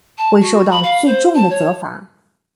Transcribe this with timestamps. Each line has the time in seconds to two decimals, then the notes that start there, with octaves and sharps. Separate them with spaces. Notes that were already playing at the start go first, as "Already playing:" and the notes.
0.18 A5
0.41 F#4
0.70 B5
0.83 F5
1.06 C5
1.35 A5
1.50 C#5